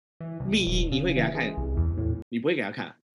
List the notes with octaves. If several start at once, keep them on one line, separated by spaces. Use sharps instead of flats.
E3
C2
D#1
C#3
E3
G#3
C2
E2
A2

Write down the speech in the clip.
密医你会给他看？你不会给他看。